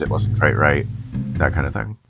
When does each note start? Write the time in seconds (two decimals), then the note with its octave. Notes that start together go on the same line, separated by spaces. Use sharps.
0.06 G#1 B2
1.13 C3 G#3
1.35 A1 F2